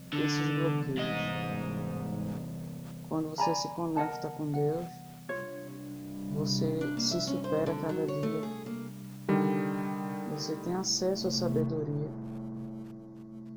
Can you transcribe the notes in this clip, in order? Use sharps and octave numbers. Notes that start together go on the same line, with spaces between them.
D3
G#2 D#5
D5 G#5 A#5 B5
A#4 D#5 F#5 A5
F#5
F4 C#5
D4
A#3
E5
C#4
C5
D3
F#3
C#5
A3
G#4
A#3
D3 D#3 G3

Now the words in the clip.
esses bloqueios. Quando você se conecta com Deus, você se supera cada dia. Você tem acesso à sabedoria.